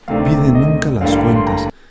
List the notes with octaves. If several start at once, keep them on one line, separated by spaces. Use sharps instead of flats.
D2 C3 D#3 A3 D4 F5
D#5
A1 G2 D3 G3 A#3 F5
F5
G5
C6
A#5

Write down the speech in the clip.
pide nunca las cuentas,